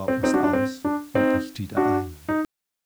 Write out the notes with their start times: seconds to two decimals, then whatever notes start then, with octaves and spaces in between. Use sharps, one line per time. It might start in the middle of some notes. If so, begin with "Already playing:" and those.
0.08 C4
0.23 C4 D#4
0.34 D4 F#4
0.44 D4
0.53 C4
0.85 D4
1.15 C4 D#4
1.77 D4 F#4
2.29 D#4